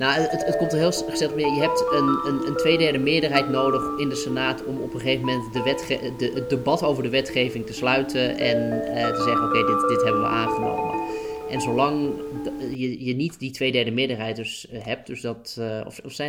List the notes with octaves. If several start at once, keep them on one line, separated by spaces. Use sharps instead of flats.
A4 F#5
E4 E5
D5
A4 E5
A4
A4
E4
E4
A4
E4 A5
B4 B5
B4
D6
E4
E4 E6
E4
E4
B4
D4
A4
A4
D4
D4 E6
A4
D6
A4
D4
A4
A4
E4
E4
A4
E4
E4
E4
E4 B5
E4
B4 A5
E4
E4
E4
E4
B4
E4
A4
E4
A4
A4
E4
A4
A4
D4
D4
D4
D4
A4 D5
D4
A4 E5
D4
B4 E6
E6
D4 D6
D4 E6
B4 D6
D4 D6
B4
B4
D6
D4
E4
A4 A5
A4 F#5
A4 A5
E4 A5
A4
A4
A4
D4 A5
A4
D4
A4
A4
D4
D4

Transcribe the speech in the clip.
Nou, het, het komt er heel gezegd meer. Je hebt een, een, een tweederde meerderheid nodig in de Senaat om op een gegeven moment de wetge de, het debat over de wetgeving te sluiten en te zeggen: oké, dit, dit hebben we aangenomen. En zolang je, je niet die tweederde meerderheid dus eh, hebt, dus dat, uh, of, of zijn